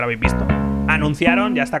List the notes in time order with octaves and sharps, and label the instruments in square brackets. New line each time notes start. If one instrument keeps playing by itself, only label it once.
[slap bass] B1
C#2
B3